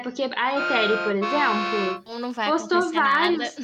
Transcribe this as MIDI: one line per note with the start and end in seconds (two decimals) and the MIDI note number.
0.57 1.09 53
0.57 1.09 75
0.57 1.09 89
1.23 1.93 65
1.23 1.93 85
1.23 1.93 88